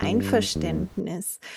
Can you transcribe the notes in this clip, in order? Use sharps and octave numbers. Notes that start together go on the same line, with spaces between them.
G2
D#2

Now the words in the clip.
Einverständnis,